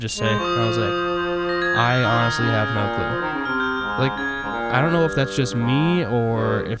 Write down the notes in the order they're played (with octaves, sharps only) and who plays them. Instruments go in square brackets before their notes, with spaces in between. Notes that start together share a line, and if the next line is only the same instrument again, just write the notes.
[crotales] F7
[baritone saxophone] G#3
[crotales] G6
[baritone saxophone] F3 [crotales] C#6
[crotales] D#6
A#6
G#6
G6
F6
[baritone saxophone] D#3 [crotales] D#6
[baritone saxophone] F3
D#3
C#3
A#2
F3
D#3
C#3
[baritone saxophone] C3 [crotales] F6
[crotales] G6
F6
[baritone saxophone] G#2
[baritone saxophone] C#3 [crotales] G#6
[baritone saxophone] G#2
A#2
G2
G2
G#2
G2